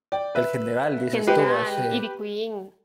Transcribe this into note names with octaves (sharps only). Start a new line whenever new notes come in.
D5 G5
B4 E5
G4 B4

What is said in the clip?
El general, dices General, tú. así. Ivy Queen.